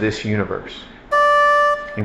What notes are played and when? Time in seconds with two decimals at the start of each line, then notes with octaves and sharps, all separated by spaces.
1.12 D5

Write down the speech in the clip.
this universe. And